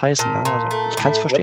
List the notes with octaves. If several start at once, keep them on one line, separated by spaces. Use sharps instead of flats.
A#2 A5
A#2 A#5
A3
A2